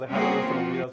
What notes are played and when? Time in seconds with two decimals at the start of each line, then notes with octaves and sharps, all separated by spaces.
0.10 G3 A#3 C4 C#4 F#4 G#4
0.47 F3 F4 F#4